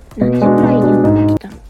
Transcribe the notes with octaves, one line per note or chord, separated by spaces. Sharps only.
B2
G#3 D4 F#4
B2
G#3 D4 F#4
G#2